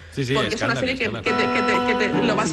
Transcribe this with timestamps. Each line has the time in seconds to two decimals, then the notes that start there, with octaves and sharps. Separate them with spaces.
1.26 A#1 B3 E6
1.74 B5
2.12 D3 F#3 G#4